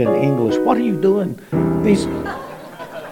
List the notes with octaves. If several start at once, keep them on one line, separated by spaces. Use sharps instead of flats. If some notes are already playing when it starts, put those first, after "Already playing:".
F4 G#4 C#5 D5
D#4 F#4 B4
E1 C2 E3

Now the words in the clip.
in English. What are you doing? These.